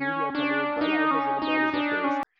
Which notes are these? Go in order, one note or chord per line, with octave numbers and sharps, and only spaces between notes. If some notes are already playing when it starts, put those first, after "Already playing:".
Already playing: C#4
D4
D#4
C#4
D#4
D4
C#4